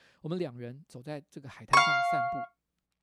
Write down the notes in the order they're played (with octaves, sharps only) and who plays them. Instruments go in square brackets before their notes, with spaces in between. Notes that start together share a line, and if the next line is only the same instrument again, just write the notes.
[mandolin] F5 C#6